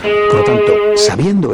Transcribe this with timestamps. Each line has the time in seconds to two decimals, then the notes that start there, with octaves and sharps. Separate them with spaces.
0.04 G#3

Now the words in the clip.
Por lo tanto, sabiendo